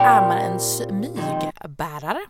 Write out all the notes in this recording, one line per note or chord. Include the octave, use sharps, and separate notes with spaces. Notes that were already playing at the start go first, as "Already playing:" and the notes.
Already playing: A#2 G3 C4 G4 A#4
F2 D#3 G#3 C4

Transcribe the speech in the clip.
är man en smygbärare